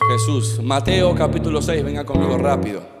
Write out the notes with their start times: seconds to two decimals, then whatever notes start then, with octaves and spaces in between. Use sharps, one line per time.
0.01 A2
0.87 D2 A#2
2.15 F#2 E3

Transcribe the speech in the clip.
Jesús. Mateo capítulo 6, venga conmigo rápido,